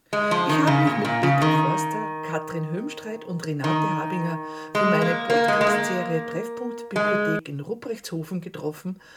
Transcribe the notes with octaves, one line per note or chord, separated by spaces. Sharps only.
G#3
F3
D#3
C#3
A#2
A#2
C#3
D#3
D#3
G#3
A#3
A#3
G#3
G#3
A#3
G#3